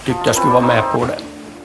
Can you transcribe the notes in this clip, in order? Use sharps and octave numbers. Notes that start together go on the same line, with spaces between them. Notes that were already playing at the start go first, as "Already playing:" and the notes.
F3
F4
C4 E4 B4 C5
E4 C5 D5
C4 D#4 G5
A5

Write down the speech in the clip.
Tyckte jag skulle vara med på det.